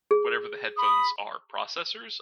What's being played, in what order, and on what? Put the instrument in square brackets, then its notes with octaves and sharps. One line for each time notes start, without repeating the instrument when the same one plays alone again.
[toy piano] G#4
[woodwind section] B5 D#6